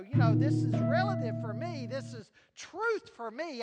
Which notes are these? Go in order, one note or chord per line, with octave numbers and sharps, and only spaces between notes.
A#2 D3 D#3 B3 E4
A#3 E5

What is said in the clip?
You know, this is relative for me. This is truth for me.